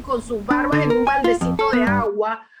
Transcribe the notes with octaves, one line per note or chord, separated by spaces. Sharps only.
D4
D3
A#4
G#5
F4
F2
A4
B3
G2